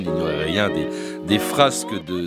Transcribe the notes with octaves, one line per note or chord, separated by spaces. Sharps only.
F#3 D#4 G#4 C#5
F#3 D#4 G#4 C#5
F#3 A#3 D#4 F#4 C#5